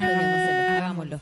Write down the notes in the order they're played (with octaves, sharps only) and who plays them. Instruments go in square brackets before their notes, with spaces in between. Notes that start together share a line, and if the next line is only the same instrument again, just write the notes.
[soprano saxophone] F#4